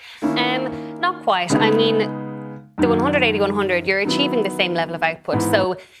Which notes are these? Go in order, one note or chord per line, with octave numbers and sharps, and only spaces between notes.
D#3 A#3 C#4 E4
C#3 G#3 B3 D#4
F#2 D#3 F#3
D#3 F#3 B3 E4
G#2 E3 B3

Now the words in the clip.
Um, not quite. I mean, the 180 100, you're achieving the same level of output. So